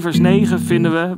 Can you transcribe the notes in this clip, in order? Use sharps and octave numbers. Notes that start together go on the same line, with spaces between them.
G2 E3 G3 A#3
C#3 F3 A3